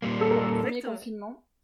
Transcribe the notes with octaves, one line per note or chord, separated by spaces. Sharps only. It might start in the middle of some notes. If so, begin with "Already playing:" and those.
A#2 G3 A#3
A4
A#4